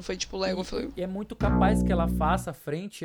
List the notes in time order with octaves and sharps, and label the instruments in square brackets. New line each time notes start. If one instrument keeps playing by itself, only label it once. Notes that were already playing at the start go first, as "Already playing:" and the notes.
[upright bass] B1 D4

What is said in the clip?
Foi tipo, Lego foi... E é muito capaz que ela faça frente